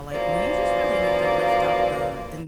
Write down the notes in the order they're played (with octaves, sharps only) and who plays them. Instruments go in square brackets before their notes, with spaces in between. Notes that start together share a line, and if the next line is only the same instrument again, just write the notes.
[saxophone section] F#2 E3 F3 A#3 D5